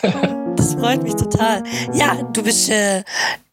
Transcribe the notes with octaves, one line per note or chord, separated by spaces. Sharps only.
C#4
A#3
F3
D3
C4
E3
G#3
G#3
A#3
A#3
B2
B2
A#3
A#3
D#4
F#3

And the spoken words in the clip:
Das freut mich total. Ja, du bist äh,